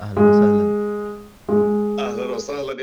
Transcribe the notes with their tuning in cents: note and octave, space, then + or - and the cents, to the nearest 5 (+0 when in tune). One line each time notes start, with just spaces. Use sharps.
G#3 -5
G#3 +0